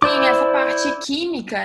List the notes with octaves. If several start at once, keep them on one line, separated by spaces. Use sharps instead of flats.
E4 C5 D5 D6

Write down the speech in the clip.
Sim, essa parte química,